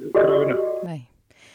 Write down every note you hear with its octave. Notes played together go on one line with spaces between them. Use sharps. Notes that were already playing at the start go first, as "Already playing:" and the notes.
F#4 G4 A4 D5 D#5